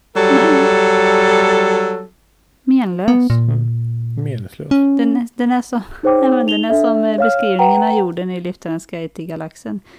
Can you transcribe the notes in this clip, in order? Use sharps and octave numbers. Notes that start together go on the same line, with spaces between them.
F#3 G3 A4
B3
A#2
C#4
D#4 G#4 C5 C#5 G5 D6
D#4 F7 G7
D4 A4 E5
C#5 F5 F6
B4 F#5 G5 A#5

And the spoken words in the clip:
nej. Menlös. Meningslös. Den är, den är, men den är som eh, beskrivningen av jorden i Lyftarens guide till galaxen.